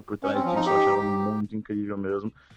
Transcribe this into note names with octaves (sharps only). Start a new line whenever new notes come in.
C#4
C4
F3
D#4
G4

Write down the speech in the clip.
por trás disso, eu achava muito incrível mesmo.